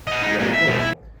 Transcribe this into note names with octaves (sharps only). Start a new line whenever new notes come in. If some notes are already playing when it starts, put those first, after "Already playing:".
D#5 F#5
G#3 D#4
A#2 G#3
E5
B2 G#3
E4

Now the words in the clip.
てやると、